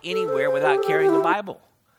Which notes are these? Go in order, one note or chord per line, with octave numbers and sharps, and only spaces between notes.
A4
C5
C5
G4
A4
G4
G4
E4